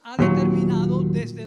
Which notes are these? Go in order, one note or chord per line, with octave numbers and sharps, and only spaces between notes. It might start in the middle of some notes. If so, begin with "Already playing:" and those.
D#2 A#2 F#3